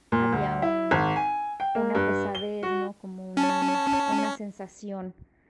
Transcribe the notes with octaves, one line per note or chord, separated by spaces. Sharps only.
A#2
D2
E4
G#1
G#5
G5
A#3
G2
G7
F#4
C#4 A5